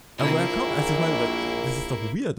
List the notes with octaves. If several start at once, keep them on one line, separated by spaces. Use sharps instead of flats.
A#1 A#3 E4